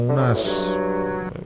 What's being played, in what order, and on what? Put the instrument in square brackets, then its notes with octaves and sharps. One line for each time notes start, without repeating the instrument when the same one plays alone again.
[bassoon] D3
C#3
B2
A2
[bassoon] G2 [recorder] F#3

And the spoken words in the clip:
unas